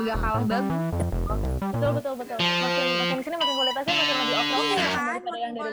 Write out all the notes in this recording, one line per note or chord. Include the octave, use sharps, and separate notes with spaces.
E1
A2
G3
E3
F2
F1
G#1
C2
G3
A#2
A#2
F3
B5
D3
F#2